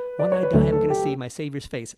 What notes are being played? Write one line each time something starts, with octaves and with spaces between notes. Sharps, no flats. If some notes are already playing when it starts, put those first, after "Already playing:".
Already playing: B4
D5
C#5
B4
D2 D3 F#3 A3 A4
A4
G4